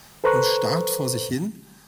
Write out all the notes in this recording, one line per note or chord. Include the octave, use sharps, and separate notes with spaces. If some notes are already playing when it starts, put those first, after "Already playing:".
A4 B4 C5 A#5 C#6 F#6